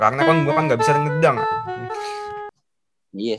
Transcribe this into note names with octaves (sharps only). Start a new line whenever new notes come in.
E4
D#4
A4
B4
A4
F#4
A4
G#4